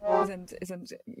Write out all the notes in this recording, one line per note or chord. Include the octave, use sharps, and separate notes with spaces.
F#3 G#3 G4